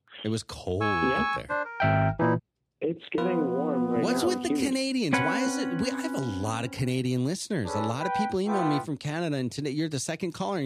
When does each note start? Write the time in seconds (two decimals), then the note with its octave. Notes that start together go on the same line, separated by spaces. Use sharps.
0.81 G#5 C#6 E6
1.49 D4 C5
1.65 A#4
1.80 G#1 E5 G5
2.19 A#2 E3 D#4 E4
3.18 F3 B3 F4 B4
5.13 C4 C#4 B4 F#5
7.65 C#4 D4 G#4 A4 B4
7.98 B4 G5
8.46 A3 B3 F4 G5